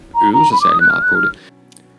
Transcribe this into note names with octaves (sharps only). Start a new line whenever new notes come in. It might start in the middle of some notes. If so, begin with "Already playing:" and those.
A#5
A#5
B5
D6
D#6
F#6
F6
F#6
F6